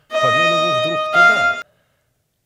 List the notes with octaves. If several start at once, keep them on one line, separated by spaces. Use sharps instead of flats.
D#5
F5